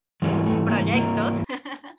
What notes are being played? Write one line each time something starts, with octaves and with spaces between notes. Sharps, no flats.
G#2 E3 G3 G#3
A3
A#3
A#3